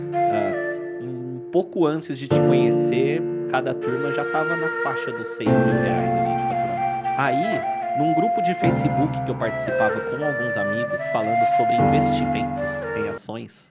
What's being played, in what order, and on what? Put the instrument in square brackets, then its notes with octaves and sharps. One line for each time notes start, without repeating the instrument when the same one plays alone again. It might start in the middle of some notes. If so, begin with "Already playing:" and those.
Already playing: [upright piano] D3 F3
[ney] F5
E5
D5
[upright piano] D3 F3 A#3 D4
[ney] A4
A#4
[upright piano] C2 A#2 A3 C4 [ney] C5
[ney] D5
G5
F5
G5
F5
G5
G5
F5
E5
G5
F5
[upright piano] D2 C3 G3
[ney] E5
C5
A4
A#4
D5
D5
E5
E5
F5
F5
[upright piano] E2 D3 G3
[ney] D5
A#4